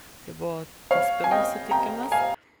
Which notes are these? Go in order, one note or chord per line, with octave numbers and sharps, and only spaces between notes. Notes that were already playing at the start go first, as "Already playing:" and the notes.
C#5 F5
G#5
D#5 G5
G5 A#5
F5 G#5